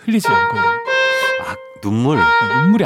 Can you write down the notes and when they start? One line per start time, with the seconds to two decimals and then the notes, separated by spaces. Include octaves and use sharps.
0.24 A#4
0.55 A#4
0.87 C5
2.15 A#4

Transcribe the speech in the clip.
흘리질 않거든요. 아 눈물? 네, 눈물이